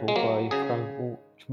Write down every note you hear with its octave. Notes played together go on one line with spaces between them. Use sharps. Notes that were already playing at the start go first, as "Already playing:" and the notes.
Already playing: C#3
G#3
F#3 A#3
C#3 G#4